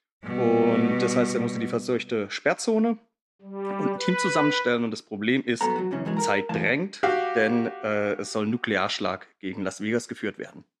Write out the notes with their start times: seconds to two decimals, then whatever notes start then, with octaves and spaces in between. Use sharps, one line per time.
0.24 B2 G3
3.42 G3
3.97 B4
5.61 G2 F#3 B3 A4 A#5
5.76 F#3 F#4
5.91 F#2 C#3 E3 C#4
6.05 G#2 E3 F#3 G#3
6.17 A#4 A#5
6.49 A2 E3 F5 A5
7.03 F#4 G4 F5